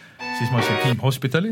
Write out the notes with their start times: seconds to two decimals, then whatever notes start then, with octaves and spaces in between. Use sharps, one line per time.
0.19 B3 A5
0.58 D#4 F#4 G4 A#4 C#5 F#5 A#5 D#6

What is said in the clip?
siis ma ostsin Theme Hospitali.